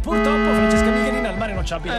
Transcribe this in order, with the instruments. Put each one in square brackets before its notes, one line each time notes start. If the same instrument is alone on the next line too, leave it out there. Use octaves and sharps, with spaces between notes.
[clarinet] A3 [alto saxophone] G#4 [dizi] E5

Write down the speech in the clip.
Purtroppo Francesca Michelina al mare non ci abita.